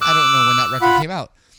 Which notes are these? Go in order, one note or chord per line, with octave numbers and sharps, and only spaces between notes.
D6 E6 F#6
F4 F#5 B5